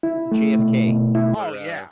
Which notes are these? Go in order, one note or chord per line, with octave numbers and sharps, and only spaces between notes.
E4
A3
B2
B2
E4